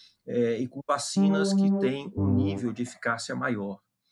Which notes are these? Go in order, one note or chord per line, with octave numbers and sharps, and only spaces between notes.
G3
G2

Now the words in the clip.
é, e com vacinas que têm um nível de eficácia maior.